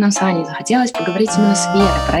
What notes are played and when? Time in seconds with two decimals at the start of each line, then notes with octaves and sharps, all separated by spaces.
0.16 C#4 F4 A4
0.94 A3 B3
1.28 F3 G3 D4 F5
1.79 C2 D#4 D5 G5 C#6